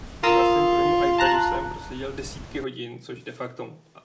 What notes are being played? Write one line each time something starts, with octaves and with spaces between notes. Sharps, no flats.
F4 A#4 D#6 E6
A5 A#5 F#6